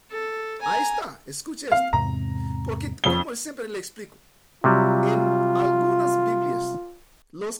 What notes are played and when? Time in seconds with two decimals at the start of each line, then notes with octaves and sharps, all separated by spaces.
0.11 A4
0.61 G#5 A#5
1.72 F5
1.93 E2 G#2 C3 A#5
3.04 F2 G7
4.64 C3 F#3 G3 F4